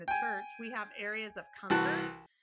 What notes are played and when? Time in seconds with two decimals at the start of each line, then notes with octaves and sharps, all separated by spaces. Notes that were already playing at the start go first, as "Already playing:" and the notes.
0.08 G5 G#5
1.70 C2 E3 F#4 A5 F#6